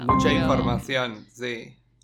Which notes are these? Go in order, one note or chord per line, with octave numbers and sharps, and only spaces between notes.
D1 B1 G3 C4 C6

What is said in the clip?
Mucha información, sí.